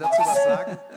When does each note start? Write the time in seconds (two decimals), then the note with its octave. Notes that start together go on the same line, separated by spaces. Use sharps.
0.03 G#5
0.11 E5
0.19 A5
0.26 G#5
0.34 C#5